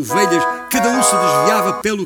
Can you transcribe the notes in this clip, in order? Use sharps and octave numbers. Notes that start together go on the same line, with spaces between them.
B3 E4 B4
C#5 F5 G5 A#5
G#3 B3 G#4 C#6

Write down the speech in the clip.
ovelhas, cada um se desviava pelo